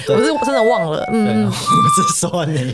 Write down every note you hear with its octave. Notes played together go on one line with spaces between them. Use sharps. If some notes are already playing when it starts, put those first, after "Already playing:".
A4
A5
E5
F#5
D6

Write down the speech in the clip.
对，我是真的忘了。嗯，对，我是说你。